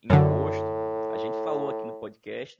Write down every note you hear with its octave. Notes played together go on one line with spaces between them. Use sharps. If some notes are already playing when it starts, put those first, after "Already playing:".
F#2 A2 D3